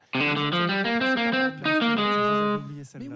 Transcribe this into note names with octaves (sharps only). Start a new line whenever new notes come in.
C3
D3
D3
F3
G3
A#3
C4
A#3
C4
D#4
A#3
G#3